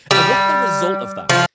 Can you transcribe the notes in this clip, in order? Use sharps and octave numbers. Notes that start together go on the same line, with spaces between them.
G3
F3